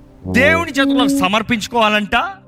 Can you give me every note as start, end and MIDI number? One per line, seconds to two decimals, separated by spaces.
0.24 0.58 42
0.76 1.23 61